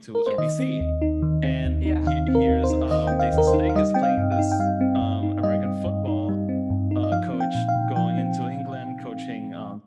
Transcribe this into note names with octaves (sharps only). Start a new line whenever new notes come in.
A#4
C5
D#3 D#5
C4
D#2
D#4
D#3
C4
D#2
D#4
D#3 F5
C4
A#4
D#2
C5
D#4
D#3 D#5
C4 G5
F5
D#2 A#4
C5
D#4
F5
G3 D#5
C4 G5
F5
G2
F5
D#4
G5
G3 F5
C4
G2
D#4
G3 D#5
C4
G2
D#4
G3
C4
G2
D#4
D#5
F3 F5
C4
G5
A#2
F5
A#2
F3 G5
C4